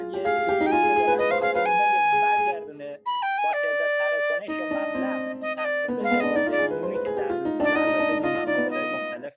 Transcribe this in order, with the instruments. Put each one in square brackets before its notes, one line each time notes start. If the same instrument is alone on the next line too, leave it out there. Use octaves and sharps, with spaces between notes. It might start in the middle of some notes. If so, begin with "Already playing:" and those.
Already playing: [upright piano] F4 G#4
G4
[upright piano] G#4 [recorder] F5
[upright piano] G#4
G4
D#4
[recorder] G5
[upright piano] F4 [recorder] G#5
[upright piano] G#4
G#4
B4
[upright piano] B4 [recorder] D#5
[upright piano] C5 [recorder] F5
[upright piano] G#4 [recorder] F5
[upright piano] B4 [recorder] F5
[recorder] G#5
[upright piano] G#4
G#4
[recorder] B5
G5
G#5
D5
[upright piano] D#4 [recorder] D#5
[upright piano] D4
C4
[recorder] D#5
D#5
D5
[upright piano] B3
[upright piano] G#3 [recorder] F5
[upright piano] B3
[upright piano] D4 [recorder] D#5
[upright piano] D#4 [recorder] D5
[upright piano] F4 [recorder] D5
[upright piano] G#4
B4
C5
B4
G#4
G4
F4
D#4
[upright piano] D4 [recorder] D5
[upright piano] D#4 [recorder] D#5
[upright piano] D#4
D4
D#4
[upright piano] F4 [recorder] D#5
[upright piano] F4
[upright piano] D#4 [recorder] D5
[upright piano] B3
[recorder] D#5